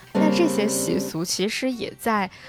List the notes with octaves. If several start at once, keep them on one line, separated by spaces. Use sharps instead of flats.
C#3 G3 A#3 C4 D4